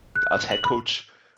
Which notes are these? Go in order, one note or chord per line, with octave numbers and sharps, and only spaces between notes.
F#6
F#7
B5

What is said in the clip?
als Head Coach